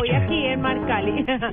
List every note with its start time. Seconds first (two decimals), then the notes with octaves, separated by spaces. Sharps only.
0.09 F#2
0.28 D#3 G#3
0.45 F#2
0.64 D#3 G#3
0.82 F#2
1.01 D#3 G#3